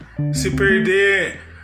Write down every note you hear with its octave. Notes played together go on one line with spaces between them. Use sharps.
D3 D4
D2 C4
D2 C4
A3